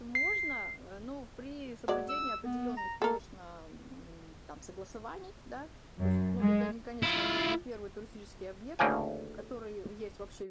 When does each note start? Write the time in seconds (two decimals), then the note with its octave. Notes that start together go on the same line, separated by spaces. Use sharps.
0.15 C7
1.88 F#3 G#3 D5
2.09 E6
2.44 B3
2.77 A#5
3.02 A#3 A4 A#4
5.99 F#2
6.40 G#3
7.03 E4 F4
8.79 D2 A2 C#3 A#3 G5 G#5